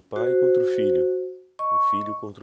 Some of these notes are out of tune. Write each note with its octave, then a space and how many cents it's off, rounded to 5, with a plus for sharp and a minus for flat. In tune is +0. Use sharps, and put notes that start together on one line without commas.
F#4 +0 C5 +0
D#5 +0 C#6 +5